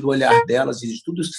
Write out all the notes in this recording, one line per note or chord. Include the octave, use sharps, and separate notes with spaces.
A#4